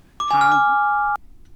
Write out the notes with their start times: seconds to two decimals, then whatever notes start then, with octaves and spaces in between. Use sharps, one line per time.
0.20 D6
0.31 G#5
0.41 F6
0.52 D6